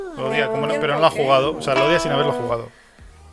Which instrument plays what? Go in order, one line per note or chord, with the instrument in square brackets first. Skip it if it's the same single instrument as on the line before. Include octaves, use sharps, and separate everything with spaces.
[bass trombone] A3
D#2
[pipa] E3 E4
[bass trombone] B3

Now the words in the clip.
lo odia, como no- pero no lo ha Pokémon. jugado. O sea, lo odia sin haberlo jugado.